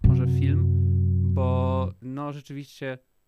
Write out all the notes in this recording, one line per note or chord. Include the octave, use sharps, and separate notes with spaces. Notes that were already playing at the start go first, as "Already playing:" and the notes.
F#2 C3